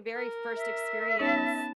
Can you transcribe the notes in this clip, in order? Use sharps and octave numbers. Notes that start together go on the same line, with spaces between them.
A#4
E5
B3 C#4 D#4 C#5 A5